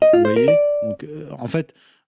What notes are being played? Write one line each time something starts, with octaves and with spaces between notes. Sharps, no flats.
D#5
F4
C5
A#4
D5